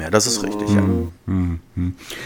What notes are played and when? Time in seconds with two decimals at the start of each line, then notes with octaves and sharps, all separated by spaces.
0.26 A#2
0.35 G#2
0.42 G2
0.51 G#2
0.87 A#2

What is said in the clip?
mehr. Das ist richtig, ja. Mm, mm, mm.